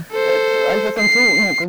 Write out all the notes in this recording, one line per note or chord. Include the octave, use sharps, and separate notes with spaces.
A4 C5
C7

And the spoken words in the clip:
э, альфа-самцу, ну, как